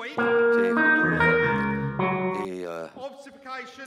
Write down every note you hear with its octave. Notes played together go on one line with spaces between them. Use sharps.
A#3
D#4
E2
A#4
C#2
F#3